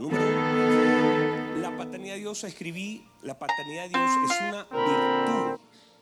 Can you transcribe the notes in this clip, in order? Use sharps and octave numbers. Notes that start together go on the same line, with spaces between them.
D#3 B3 A4
A#5
C4
F4
A#2 D3 C4 A#4 B5